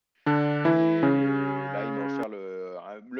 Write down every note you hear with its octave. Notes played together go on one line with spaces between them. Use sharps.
D3 D4
E3 E4
C#3 C#4